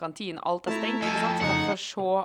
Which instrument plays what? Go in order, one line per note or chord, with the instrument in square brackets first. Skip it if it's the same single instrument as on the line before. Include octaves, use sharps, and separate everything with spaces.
[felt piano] A3 [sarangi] E4 [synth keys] A5 A#5
[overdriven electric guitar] F2 [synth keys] D#5 G#5 E6 [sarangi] A5
[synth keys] F2 C#3 G#6 [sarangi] D#4 [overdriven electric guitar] F#5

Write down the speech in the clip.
kantine, alt er stengt, ikke sant. Så derfor så